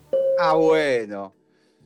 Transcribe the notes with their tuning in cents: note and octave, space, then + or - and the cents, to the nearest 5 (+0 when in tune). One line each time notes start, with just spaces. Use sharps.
C5 +40